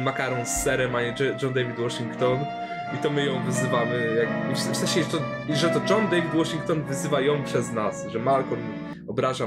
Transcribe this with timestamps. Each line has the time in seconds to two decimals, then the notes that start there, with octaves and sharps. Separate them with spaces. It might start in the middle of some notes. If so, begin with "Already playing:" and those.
Already playing: F5
0.23 D3 G3 C4 D#4
0.89 E5
1.55 B2 F#3 A#3 D#4
2.21 F5
2.88 D3 F3 A3 D4
3.53 D#5
4.19 A#2 F3 A3 C#4 E4
4.85 D5
5.17 D5
5.50 B2 G3 B3 E4 E5
5.83 E5
6.17 D#5
6.49 D5
6.82 C3 F3 A#3 C#4 C#5
8.14 E3 A3 D4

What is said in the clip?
makaron z serem, a nie John David Washington i to my ją wyzywamy, jak, w sensie, że to, że to John David Washington wyzywa ją przez nas, że Malcolm obraża